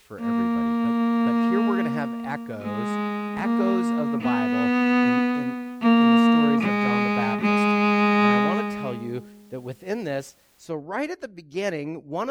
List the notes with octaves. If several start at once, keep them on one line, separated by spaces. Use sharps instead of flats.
A#3
G#3
A#3
B3
A#3
G#3
G#3